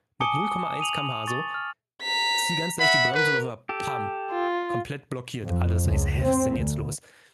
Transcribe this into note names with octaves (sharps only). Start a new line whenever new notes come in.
G#5 A5 D6 D#6 C#7 G7
D#6 D#7 F7 F#7
C#6 A6
F6
A#5 B6
E5 F#5 B5
A#4 B4
G4 A4
F4
F2
C#2
C4
D2